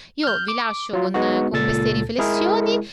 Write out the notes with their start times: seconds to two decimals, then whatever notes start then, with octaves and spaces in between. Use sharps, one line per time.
0.23 F6 G6
0.48 D6
0.93 F#3 F4
1.14 G#3 B3 D#4 F#4
1.53 C#2 A#2 A4 A5 A6
2.18 G#3 E4 G#4 A#4